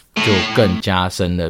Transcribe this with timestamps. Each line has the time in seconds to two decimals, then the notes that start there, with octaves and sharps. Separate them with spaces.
0.17 A2 A3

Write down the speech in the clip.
就更加深了。